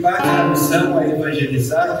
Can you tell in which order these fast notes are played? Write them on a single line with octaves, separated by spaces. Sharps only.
C#4 D3 F4 C4